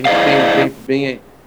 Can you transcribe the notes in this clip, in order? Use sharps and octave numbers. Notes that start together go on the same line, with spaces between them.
E4 G#4 C5 D5 D#5 F5